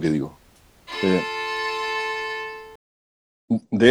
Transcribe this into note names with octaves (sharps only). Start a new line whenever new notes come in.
F4 A4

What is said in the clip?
que digo? Eh, de